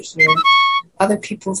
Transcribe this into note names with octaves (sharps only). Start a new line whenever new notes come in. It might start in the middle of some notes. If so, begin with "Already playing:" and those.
C7
C#6
E6
C#6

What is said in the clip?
hear other people's